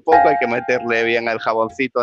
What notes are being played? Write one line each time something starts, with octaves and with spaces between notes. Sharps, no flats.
F5 G5 G#5 A#6